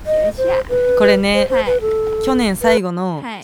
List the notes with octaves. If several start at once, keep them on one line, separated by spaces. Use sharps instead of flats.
D#5
C5
B4
C5
C5
B4
A4
B4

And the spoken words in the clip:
っしゃ。これねはい。去年最後のはい。